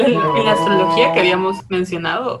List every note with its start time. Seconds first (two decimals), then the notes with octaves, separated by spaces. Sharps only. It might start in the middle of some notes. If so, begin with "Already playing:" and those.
0.10 E3
0.15 C#6
0.22 D#3
0.27 B5
0.34 C#3
0.45 D#3 B5
0.57 E3
0.69 E3
1.17 A#5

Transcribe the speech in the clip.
en la, astrología que habíamos mencionado?